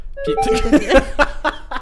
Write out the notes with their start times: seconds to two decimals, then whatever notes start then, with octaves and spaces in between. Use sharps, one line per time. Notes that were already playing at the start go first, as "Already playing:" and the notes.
0.17 C#5
0.27 A4
0.37 G5
0.47 A4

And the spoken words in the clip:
tip. Puis,